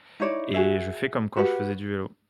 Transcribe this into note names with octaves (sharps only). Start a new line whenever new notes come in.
D#4 E4 C#5 D5
F#4 G#4 E5
F#4 G4 B4 F#5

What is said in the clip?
et je fais comme quand je faisais du vélo.